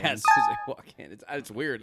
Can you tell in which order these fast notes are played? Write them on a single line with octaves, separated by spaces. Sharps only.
D#6 A5 G#5